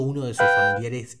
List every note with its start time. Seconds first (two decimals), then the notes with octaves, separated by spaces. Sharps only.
0.39 B4 F5 G5 F#6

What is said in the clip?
uno de sus familiares